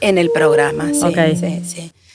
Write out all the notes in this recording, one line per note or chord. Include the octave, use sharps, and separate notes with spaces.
A#4
D4
F3